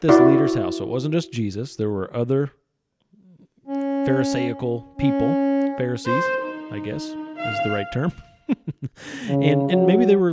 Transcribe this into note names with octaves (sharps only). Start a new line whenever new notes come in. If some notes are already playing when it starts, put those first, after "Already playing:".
E4 F#4 D5
C#4
C#4
C5
D#4
F5
C#3
F#3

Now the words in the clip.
this leader's house, so it wasn't just Jesus, there were other Pharisaical people, Pharisees, I guess is the right term. And and maybe they were